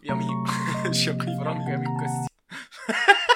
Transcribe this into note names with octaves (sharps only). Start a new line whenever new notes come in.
C3 F#3 A3 A#5
C#6
C6
C6
D#5
C3 F3 A#3
F5
A5
C3 D#3 A#3 F#5
A#5
A5
F#5